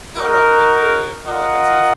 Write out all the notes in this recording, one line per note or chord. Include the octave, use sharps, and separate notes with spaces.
D#4 F#4 A#4
F4 A#4 D#5 F#5